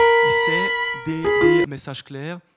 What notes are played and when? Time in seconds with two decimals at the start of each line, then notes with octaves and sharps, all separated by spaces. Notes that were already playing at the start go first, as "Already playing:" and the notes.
Already playing: A#4 B5
1.24 G#4 B5
1.41 F4